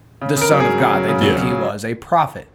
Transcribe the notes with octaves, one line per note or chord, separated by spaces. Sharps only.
C#3
C#3
A#4
F#3
G#4
F#3
C#3
F#3
C#3
F#3
F#3
F#3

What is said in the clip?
the son of God. They think Yeah. he was a prophet.